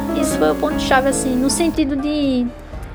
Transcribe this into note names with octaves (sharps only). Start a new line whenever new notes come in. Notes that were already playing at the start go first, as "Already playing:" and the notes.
Already playing: G#2 C#4
E4
D#4
F#3 C4 C#4
G#2 C#4
E3 A3
G#2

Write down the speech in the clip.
Isso foi o ponto chave assim, no sentido de